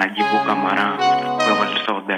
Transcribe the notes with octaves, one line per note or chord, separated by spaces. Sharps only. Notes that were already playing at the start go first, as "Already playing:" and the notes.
C#3 G#3 C#4 G#4 G#5
C#3 G#3 B3 F#4 F#5
D#4 D#5